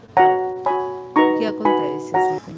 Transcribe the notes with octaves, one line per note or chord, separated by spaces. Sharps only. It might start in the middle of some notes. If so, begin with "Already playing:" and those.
F#4 C#5 F#5 A#5
F#4 C#5 G#5 B5
D#4 F#4 B4 A#5 C#6
D#4 F#4 B4 G#5 B5
F#4 C#5 F#5 A#5